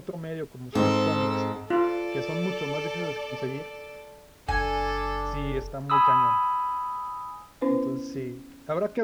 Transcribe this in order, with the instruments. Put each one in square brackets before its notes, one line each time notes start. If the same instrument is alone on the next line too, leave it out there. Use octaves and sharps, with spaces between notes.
[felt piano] G#2 [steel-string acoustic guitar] C4 [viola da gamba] A4
[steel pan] F4 [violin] A4 D5
[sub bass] F#1 [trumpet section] D4 [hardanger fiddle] A4 [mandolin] G#5
[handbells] G#5 B5 D#6 E6
[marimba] B3 C#4 E4 B4 C5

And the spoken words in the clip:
otro medio, como son los cómics, que son mucho más difíciles de conseguir, sí está muy cañón. Entonces, sí, habrá que